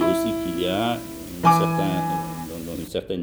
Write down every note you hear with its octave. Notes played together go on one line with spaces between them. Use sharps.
E4
E3 G#5 D6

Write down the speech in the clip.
aussi qu'il y a une certain, dans, une certaine